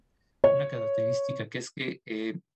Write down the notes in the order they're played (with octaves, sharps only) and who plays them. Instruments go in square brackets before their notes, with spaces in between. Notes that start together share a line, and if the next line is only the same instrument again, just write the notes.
[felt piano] C#5